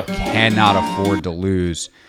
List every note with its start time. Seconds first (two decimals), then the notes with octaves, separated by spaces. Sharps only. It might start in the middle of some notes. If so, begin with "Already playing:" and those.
0.08 G3
0.26 G#3 C#4 D#4 F4
0.50 F#3 D#4 A#4
0.66 D#2 A3 D4 G4 A#5
0.86 F3
1.05 D#4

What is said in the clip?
they cannot afford to lose